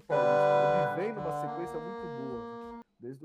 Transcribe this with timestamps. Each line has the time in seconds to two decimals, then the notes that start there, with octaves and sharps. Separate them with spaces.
0.11 D3 G3 B4
1.16 D3
1.47 A#3